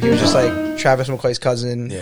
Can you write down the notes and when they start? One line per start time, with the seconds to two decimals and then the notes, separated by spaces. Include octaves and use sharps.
0.02 A#3
0.12 D4
0.22 E4
0.32 D#5
0.42 D#4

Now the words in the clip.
He was just like Travis McCoy's cousin Yeah.